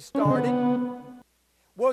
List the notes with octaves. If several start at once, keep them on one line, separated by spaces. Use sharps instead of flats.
C#4
D4
D3
C4
B3